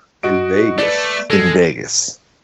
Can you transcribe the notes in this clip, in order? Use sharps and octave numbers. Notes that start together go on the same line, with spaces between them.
F#4 D#5 D7
A3 B4 D5
G#3 A4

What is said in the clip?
in Vegas? in Vegas.